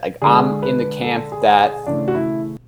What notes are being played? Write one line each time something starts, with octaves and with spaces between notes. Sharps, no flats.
D3 G#3 G#4
B4
A4
G#4
G#4
C#3 E3 A3 D4
F#4
E4